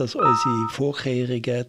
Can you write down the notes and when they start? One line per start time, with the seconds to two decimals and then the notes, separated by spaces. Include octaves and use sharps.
0.19 D#6
0.22 E6
0.25 A#5